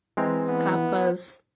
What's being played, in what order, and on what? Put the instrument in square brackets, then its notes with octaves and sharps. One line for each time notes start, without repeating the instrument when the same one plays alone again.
[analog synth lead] E3 [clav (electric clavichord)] G#3 C4 A#5
[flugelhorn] B3